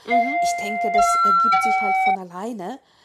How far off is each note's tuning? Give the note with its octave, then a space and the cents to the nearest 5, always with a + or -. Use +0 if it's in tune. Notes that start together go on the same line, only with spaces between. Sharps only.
F5 -5
E6 +45
F#5 +45